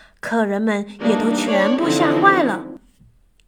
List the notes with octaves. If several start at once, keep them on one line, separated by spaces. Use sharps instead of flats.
E3 G3 A#3 D4 D#4
D4 C#5 D5
D3 E3 F3 C4 D#4 E4